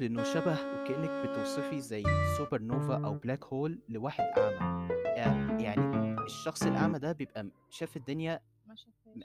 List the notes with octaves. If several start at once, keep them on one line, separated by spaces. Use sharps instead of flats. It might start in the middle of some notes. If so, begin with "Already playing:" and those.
C#4
F2 D3 D5 B6
D3
F5
C5
F2
B4
E5
C#2
A3
C#3
A2
D#6
C2
G#2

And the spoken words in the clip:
لأنه شبه وكأنك بتوصفي زي سوبر نوفا أو black hole لواحد أعمى آه، يعني. الشخص الأعمى ده بيبقى شاف الدنيا ما شافهاش.